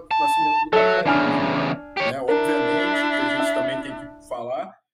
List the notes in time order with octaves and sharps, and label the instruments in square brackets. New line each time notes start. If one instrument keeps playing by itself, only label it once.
[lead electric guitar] A5
[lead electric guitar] F#3 [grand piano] A4 E5
[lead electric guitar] E2 C#3 [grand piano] D4 G#5 F6
[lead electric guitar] G4 C#5
[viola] D4 E4 [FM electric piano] A#4
[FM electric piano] E5